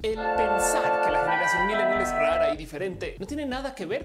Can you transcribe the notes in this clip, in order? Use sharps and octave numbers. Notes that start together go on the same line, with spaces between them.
F2 A3 D5 F5 F#5 A5
G5 B5
D#3 B3 E5